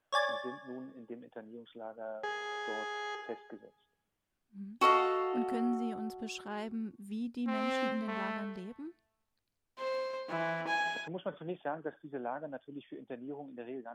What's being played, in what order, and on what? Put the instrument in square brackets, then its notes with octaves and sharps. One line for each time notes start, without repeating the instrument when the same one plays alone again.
[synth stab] C#5 D5 G#5 A6
[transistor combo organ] G#4
[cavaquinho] F#4 A4 D#5 F5
[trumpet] C4
A3
[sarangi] C5
E3
G#5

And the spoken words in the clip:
und sind nun in dem Internierungslager dort festgesetzt. Mhm. Und können Sie uns beschreiben, wie die Menschen in den Lagern leben? Dazu muss man zunächst sagen, dass diese Lager natürlich für Internierung in der Regel gar